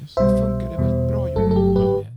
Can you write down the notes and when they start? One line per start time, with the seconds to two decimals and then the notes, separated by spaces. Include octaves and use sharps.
0.17 C2 B2 G3 C5 E5
0.78 E2 B2 G3
1.36 G1 G2 F#3 A3 A4
1.51 A4
1.56 G4
1.76 G4 B4